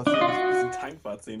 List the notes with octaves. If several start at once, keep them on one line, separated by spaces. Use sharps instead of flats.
D4
D#5
F4
F#4